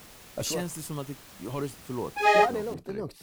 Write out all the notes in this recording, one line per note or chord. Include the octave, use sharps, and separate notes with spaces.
G#4 D#5 G#5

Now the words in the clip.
Känns det som att det... Har det, förlåt. Nej, det är lugnt, det är lugnt.